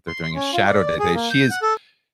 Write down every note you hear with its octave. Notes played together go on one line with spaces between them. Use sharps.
C6
C6
C#4
F4
D5
D5
G#4
A#3
G6
F#5
A4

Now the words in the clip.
They're doing a shadow day today. She is